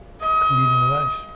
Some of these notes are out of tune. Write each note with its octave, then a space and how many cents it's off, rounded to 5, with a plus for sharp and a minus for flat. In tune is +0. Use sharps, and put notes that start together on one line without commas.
D#5 +35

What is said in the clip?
Gebiedende wijs.